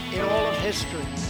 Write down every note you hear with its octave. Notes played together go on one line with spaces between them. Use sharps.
A2 D#4 A4 D5